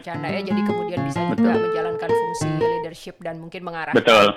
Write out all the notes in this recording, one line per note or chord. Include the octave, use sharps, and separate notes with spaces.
D3
G3
G#3
G#4
C#3
F3
A#3
A4
A#4
D#3
A#4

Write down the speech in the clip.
bencana ya jadi kemudian bisa juga Betul. menjalankan fungsi leadership dan mungkin mengarahkan Betul.